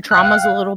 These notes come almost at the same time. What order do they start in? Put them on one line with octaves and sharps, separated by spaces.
F#6 G5 F5